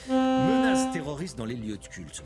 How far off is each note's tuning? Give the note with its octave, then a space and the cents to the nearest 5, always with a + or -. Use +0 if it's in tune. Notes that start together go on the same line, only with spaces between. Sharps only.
C4 -5